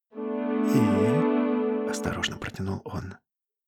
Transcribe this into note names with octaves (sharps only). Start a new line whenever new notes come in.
A3 B3 D4